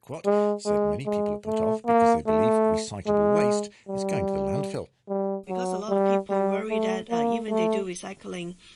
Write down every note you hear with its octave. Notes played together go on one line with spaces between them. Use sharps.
G#3
G#3
G#3
A3
A#3
A3
G#3
G3
G3
F#3
G3
G3
A3
A#3
A3